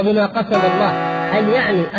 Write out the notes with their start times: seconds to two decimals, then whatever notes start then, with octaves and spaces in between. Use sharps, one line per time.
0.54 E3 C#4 F#4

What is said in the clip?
وبما قسم الله؟ هل يعني